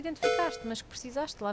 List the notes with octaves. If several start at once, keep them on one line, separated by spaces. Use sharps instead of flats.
A4 B4 F5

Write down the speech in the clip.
identificaste, mas que precisaste lá